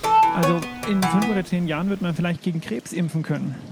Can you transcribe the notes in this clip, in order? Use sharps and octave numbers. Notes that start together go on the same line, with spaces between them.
E3 A4
E3
B3 C#5
B3
E3
E3 F#5
B3